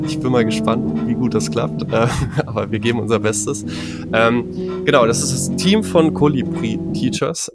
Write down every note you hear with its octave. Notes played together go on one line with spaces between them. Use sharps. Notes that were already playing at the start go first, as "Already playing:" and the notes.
Already playing: F#1 D#3
A3
D#2
D#3
F#1
F#1
G#2
D#4
E2
F#3
F#3
F#1
F#2
F#3
E3
G#1